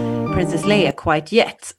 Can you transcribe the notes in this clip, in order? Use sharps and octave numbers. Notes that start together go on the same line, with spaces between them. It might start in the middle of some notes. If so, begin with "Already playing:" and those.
Already playing: A#2 A#3 D4
D#3 G3 D4 D6
D#3 G3 D4 D6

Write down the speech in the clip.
Princess Leia quite yet.